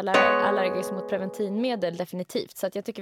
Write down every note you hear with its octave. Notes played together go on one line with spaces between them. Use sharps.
G#3 B3 C#5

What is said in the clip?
aller- allergisk mot preventivmedel definitivt. Så att jag tycker